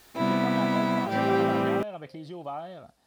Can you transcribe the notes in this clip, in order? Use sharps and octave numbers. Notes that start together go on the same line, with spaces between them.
C3 G3 B3 E4
A2 E3 G3 C4 G4